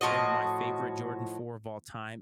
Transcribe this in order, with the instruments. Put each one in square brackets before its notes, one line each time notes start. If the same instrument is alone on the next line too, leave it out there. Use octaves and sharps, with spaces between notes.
[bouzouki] A2 F3 F#4 D#5